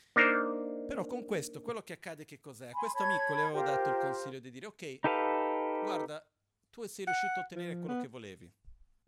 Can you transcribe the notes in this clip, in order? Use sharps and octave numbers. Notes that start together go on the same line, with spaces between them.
A#3 D4 D#4 A#4 C5
G#5 B5 C6
C#5 A5 B5 G#6
F4 G4 A#4 C5
D#4 G4 A4 B4 F5
F#5
F3
B3